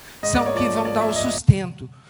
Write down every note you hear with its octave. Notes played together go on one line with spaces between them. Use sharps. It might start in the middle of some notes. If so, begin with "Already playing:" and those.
G#2 D#5
A#3 D5
C#5
F3 D5
G#2
A#3 D5
A#3 E5
D#5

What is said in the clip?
são o que vão dar o sustento